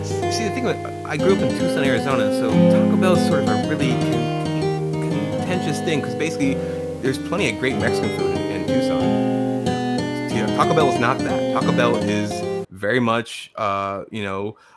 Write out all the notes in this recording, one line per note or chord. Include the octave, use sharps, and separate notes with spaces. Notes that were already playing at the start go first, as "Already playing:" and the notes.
Already playing: G2 D#3 G#3
G4
F4
B2 G#3 C4
D4
C4
D4
C4
C4
B3
C4
G#2 F3 G#3
B3
C4
B3
D#4
D#2 D#3 G3 D#4
F4
D#4
F4
D#4
G4
D#4
G#2 D#3 G#3 D4
C4
B3
C4
B3
F2 D#3 G3
D4
D#4
G2 D3 G#3 F4
G#4
G4
G#4
G4
D#4
C4
B2 G#3
B3
D4
B2 G#3 D#4
D#4
F4
F4
D#4
D4
C4
G#2 F3 G#3 D4
D#4
D4
D#4
F4
G4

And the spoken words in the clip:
See, the thing with I grew up in Tucson, Arizona, so Taco Bell is sort of a really contentious thing because basically there's plenty of great Mexican food in, in Tucson. Yeah. Taco Bell is not that. Taco Bell is very much, uh, you know,